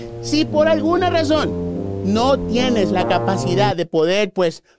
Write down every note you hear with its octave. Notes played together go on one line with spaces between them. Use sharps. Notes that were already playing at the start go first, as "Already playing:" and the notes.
Already playing: A#2
G#2
G2
F2
G2
F2
G#2
A#2
C3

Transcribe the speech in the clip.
si por alguna razón no tienes la capacidad de poder, pues,